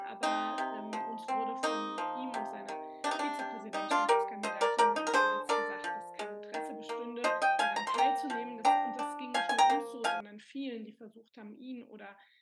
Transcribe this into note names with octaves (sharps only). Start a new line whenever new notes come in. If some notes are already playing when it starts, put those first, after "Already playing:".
Already playing: G3
C4 D#4
C3
F3
C4
A#3 D#4
F3
C3
D#3
C3 D4
D#4
D4
C3
G3 D#4
D4 F4
G3 A#4 D5
F3 C5 D#5
A#4 D5
F3 A#4 D5
D#4
A#4
D3 G#4 C5
D3 A#4 D5
F3
G#3
D#3
A#3
F3 C5 D#5
D#5 G5
F3 F5 G#5
A#5
C6
A#3 G5 A#5
F3
D4 G5 A#5
D4
F3 F5 G#5
G#5
G5 A#5
A#3
F3 F5 G#5